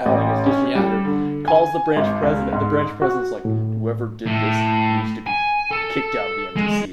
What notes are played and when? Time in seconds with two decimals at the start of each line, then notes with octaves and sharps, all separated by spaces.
0.06 A1
0.46 C#4
0.75 G3
1.05 D3
1.48 G#5
1.96 G#1
2.23 C#2
2.53 G#2
3.02 F#4
3.45 A2
4.27 A2
5.27 G#5
5.71 A4
6.56 G#3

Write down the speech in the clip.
calling as district Yeah. leader, calls the branch president. And the branch president's like, "Whoever did this needs to be kicked out of the MTC.